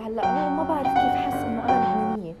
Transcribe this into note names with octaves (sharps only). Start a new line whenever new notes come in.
F#3 G5
F#2
G5
G1 F#5
G1
F#3 G5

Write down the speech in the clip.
هلأ هو ما بعرف كيف حس إنه أنا لبنانية